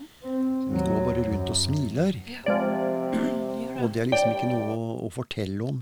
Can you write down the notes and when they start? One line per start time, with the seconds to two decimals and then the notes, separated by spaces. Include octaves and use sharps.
0.22 C4
0.69 D#2 F#3
1.27 F#2
2.46 C3 F3 G#3 D5
4.12 G2 D5 G5